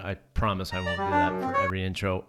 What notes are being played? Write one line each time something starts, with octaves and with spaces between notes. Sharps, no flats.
A#5
D5
G3
D4
F#2
C4
C#5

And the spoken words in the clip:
I promise I won't do that for every intro.